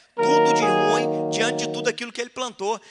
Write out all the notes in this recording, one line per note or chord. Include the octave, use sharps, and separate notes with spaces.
D#3 F#3 A#3 A#4
G#4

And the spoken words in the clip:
Tudo de ruim diante de tudo aquilo que ele plantou.